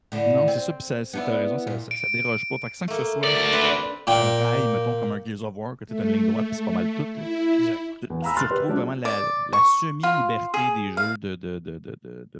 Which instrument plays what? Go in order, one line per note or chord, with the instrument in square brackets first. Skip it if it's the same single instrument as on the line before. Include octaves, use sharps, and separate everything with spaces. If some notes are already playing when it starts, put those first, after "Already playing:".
[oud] A2 D3
C4
B3 D4 E4
A#2
[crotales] D7
[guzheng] A3 A#3
[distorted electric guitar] D2 D5
[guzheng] C4 D4 B4
[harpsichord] A#2 G5
[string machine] A3
E4
[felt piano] E2
F5 G#5 A#5 B5 E6
C6 F6 F#6 A6
G4 B4
F3 F#3 G#3 C#4 D4
[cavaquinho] D5
C#6
F4
G#4
F5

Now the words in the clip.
Non, c'est ça, puis ça, t'as raison, ça, ça, ça déroge pas. Fait que sans que ce soit un rail, mettons, comme un Gears of War, que tu as une ligne droite, puis c'est pas mal tout, là, Exact. tu, tu retrouves vraiment la, la semi-liberté des jeux de, de, de, de, de, de